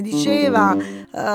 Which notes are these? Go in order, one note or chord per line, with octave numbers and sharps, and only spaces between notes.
D3
G#2
G2
G2
G2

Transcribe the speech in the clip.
diceva uh,